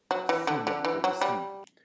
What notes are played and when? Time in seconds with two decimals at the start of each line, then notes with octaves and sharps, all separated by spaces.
0.11 F#3
0.29 E3
0.47 D3
0.67 D3
0.85 E3
1.04 F#3
1.21 G3